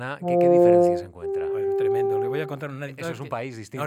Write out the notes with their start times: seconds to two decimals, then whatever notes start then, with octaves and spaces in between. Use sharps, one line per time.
0.23 F3
1.23 G4